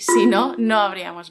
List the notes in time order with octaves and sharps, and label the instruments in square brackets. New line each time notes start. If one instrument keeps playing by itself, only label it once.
[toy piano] F4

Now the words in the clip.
si no, no habríamos